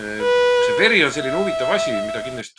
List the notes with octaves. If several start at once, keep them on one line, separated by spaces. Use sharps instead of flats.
B4
E5